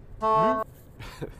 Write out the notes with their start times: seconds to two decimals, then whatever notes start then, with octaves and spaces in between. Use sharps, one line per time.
0.22 A3